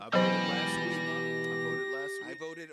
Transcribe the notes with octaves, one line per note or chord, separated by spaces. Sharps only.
B2 E3 F#3 G4 G#4 C5 B5 A#6